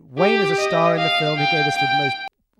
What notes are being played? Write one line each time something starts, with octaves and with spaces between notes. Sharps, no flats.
G4
D#5
F5
G5
G5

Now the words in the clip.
Wayne is a star in the film. He gave us the most,